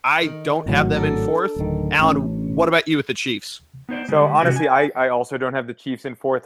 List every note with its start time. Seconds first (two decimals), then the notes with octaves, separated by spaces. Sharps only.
0.22 D#3
0.66 G#1 A2 F#3
0.92 D4 A4 A#4
1.56 D1 D#3
1.99 A1 C#4
3.89 B3 D#4 C5 D5
4.09 D3 G3 G#3
4.42 C3 G3 G#3 C#4 F#4
4.56 G#5